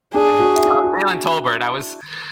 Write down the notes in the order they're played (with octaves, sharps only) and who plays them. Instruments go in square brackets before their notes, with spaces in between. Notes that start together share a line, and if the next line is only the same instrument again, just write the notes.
[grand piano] D4 [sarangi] G#4
[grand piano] F#4
E4
D4
F#4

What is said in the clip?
Uh, Jalen Tolbert. I was,